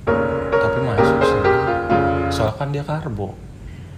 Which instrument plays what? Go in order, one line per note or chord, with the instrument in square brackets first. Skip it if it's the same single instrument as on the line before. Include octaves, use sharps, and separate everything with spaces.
[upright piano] F1 D#2 C#3 A#4 C#5
A#4 C#5
F1 D#2 C#3 G4 A#4
G#4 C5
G4 A#4
F4
F1 F2 C#3 F4